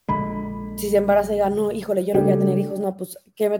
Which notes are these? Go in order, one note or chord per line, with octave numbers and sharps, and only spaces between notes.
A#1 D3 G#3 B5
C#3 G3 A3 D4 G4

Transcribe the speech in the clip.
si se embaraza, diga, no, híjole, yo no quiero tener hijos, no, pues, ¿qué me